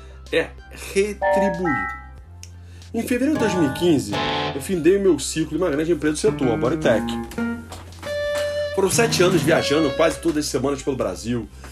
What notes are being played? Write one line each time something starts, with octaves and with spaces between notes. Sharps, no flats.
D5 F#5 G5 A#5 A6
G#6
G5 G#5 E6 G6 A#6 B6
G#2 D#3 G3 G#3 D4
D3 B3 C5 E5 G#5 A5
D3
D#3
A#2
A#3
D5
D#3 B3
C#5